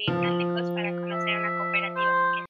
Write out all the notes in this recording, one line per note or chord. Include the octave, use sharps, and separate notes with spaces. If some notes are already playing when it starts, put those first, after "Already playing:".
F3
E5
C5